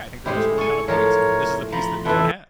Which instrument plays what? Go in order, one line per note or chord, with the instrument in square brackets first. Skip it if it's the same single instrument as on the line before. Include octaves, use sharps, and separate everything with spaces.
[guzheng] A2 G#3 E4 [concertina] G4 C5
[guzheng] A4 G#5 [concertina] C#6
[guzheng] A2 F3 A5 [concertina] A#4 C#5
[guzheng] F3 [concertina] A#5 B5
[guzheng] F2 E3 [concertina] A4 B4 E5